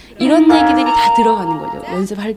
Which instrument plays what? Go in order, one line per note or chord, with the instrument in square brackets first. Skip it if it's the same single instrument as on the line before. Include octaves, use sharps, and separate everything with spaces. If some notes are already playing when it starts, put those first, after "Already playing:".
[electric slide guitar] D#4 E4
[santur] A#3 A4 G#5
[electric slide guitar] A#5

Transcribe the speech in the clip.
이런 얘기들이 다 들어가는 거죠. 연습할